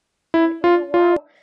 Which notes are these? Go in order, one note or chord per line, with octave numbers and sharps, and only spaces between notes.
E4
F4
F4